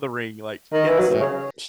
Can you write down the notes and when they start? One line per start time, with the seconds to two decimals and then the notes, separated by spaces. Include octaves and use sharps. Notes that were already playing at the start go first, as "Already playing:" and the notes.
0.73 D#3
0.87 E3
0.99 F#3
1.20 C#3